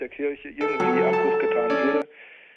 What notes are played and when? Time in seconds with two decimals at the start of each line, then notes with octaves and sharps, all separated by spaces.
0.61 A4
0.80 F#3 A4
1.13 A5
1.70 C#4 D5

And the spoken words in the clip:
der Kirche irgendwie Abbruch getan würde.